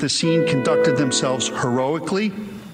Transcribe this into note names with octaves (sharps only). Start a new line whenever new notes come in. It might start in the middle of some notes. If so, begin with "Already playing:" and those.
A2 F#3 A3 B4
F#4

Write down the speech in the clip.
the scene conducted themselves heroically